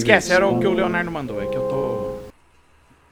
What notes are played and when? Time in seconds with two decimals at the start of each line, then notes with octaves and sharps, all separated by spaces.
0.23 B2 F3 A3
1.27 C2 G#3 C4 C5